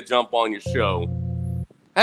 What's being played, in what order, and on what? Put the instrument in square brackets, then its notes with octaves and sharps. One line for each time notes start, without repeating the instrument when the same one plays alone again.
[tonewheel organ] F2 B2 F3